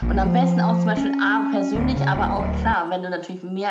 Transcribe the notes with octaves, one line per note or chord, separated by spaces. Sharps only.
A#1
F3
C#4
D1
C#3
D#1
D1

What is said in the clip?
Und am besten auch zum Beispiel A, persönlich, aber auch klar, wenn du natürlich mehr